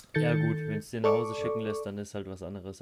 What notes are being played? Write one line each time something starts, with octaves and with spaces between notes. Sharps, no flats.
D#3 A4 G6 A6 C#7
A4 D5 C#6 D6